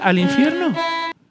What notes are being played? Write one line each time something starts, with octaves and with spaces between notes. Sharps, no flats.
C#4
E4